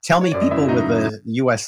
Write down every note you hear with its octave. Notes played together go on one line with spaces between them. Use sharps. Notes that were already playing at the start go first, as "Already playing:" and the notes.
C#5
F#2 D5
D#5
C#3 E4 E5
F#3 D#4 D#5